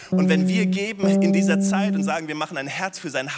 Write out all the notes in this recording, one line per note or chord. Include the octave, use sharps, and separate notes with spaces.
F#3
G3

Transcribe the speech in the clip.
Und wenn wir geben in dieser Zeit und sagen, wir machen ein Herz für sein